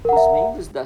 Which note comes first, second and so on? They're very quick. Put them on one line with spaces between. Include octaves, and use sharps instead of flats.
A#4 F#5 A#5 E5